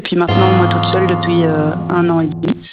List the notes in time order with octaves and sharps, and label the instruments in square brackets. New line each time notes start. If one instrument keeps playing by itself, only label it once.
[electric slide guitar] E2 F4 [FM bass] G#2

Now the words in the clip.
puis maintenant, moi toute seule depuis euh, un an et demi.